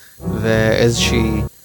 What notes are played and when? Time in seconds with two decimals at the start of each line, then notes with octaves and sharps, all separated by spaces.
0.22 C2 G2 E3 F#3
0.51 F#1 B1
0.93 G#1 C#2 A2 D#3 F#3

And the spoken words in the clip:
ואיזושהי